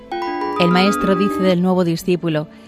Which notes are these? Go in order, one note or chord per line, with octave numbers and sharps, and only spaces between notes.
F4 G5
B5
D4
G#4 B5
G#4 D#6
B3 F6
D4 D#6
G4
D4
D#4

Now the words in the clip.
El Maestro dice del nuevo discípulo